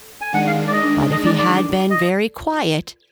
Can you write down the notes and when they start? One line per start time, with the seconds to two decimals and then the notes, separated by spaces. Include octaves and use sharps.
0.21 G#5
0.33 D#3 G#3 D4 F#5
0.47 F5
0.67 D5
0.73 D#5
1.12 D#5
1.25 D5
1.38 D5
1.90 D#5